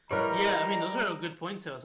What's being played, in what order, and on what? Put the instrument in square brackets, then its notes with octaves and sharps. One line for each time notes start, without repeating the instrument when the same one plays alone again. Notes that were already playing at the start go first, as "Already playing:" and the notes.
[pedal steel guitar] G3 [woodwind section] E4 D#5 [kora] A#4 B4 C#5 [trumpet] A#5